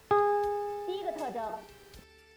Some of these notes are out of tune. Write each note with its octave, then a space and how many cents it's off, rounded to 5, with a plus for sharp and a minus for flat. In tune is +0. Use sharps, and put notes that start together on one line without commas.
G#4 -20